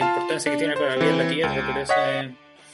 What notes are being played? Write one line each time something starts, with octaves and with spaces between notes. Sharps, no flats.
F4 F5 A5
D4
C5
E3 C4
C#2
C#5 D#5 F#5 B6